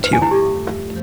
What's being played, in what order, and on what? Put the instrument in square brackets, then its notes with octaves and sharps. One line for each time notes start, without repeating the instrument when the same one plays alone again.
[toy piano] B4
G#5
E4
G4